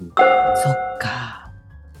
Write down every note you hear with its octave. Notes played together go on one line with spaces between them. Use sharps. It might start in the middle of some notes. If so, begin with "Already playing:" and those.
C5 F#5 E6